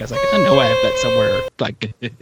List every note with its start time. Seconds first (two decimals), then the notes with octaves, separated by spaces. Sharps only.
0.13 C#5
0.53 C5
0.93 C5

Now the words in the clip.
I was like, I know I have that somewhere like